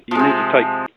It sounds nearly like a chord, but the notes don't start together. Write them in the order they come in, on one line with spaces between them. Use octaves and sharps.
F3 G#3 C3